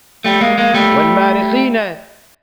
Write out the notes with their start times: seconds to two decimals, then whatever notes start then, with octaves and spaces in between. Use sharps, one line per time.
0.24 G3 A3
0.41 G#3 A#3
0.58 G#3 A#3
0.74 G3 A3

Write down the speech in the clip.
والمارقين